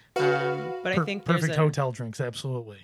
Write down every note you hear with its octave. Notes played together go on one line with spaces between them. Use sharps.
F#4 B4 F5